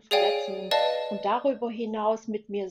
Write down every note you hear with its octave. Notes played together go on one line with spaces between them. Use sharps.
G#4 C#5 D5 F5 G5 G#5
B4 D5 D#5 F5 A5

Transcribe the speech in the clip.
Verletzungen und darüber hinaus mit mir